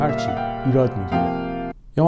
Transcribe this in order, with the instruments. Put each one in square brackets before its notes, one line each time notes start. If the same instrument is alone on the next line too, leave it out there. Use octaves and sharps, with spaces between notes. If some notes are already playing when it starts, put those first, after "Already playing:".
Already playing: [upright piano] A#2 G3 A#3 F5
E5
F5
F#5
F5 G5
C3 F3 A#3 F5 G5